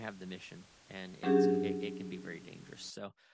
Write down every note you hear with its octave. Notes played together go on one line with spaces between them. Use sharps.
F#3 C#4 D4 G4 G#4